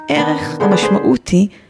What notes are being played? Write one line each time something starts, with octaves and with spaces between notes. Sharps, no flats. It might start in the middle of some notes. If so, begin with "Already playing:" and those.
Already playing: D#4
D#3 B3 D4
D3 G#3 B3 D4 G#4 C5
B4 D5
G#4 C5